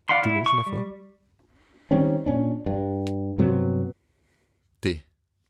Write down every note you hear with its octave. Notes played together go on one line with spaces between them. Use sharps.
D5 F5 F#5 B5 C6
E4
C#6
G3
D#3 G3 C4 C#4
A#2 C#4 D4
G2
G2 C3 F#3 B3